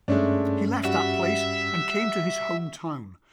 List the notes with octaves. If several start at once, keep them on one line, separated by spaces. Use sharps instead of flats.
G2 G#3 A3 C#4 D4
G3 F#4 E5